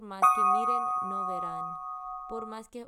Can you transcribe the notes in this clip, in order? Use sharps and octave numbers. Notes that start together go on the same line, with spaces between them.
F#5 C#6 D#6